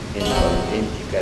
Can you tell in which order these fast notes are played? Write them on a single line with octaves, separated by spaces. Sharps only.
G#3 B3 C3 F#3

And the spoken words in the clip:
en su auténtica